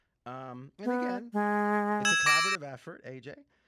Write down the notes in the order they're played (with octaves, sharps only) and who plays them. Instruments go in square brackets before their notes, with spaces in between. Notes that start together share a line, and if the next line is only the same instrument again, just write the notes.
[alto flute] B3
G#3
[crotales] E6 G#6 E7
D6 A#6 D7